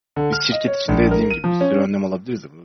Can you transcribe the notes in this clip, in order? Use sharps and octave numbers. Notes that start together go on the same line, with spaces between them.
D3
F6
D#5
C#5
A#1
A#4
D#7
F3
C#4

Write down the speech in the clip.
Biz şirket içinde dediğim gibi bir sürü önlem alabiliriz de